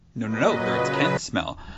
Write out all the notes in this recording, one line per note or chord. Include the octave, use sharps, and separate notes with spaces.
A#2 F#3 B4 D#5
C#3 F#3 B4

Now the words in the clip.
no, no, no, birds can smell.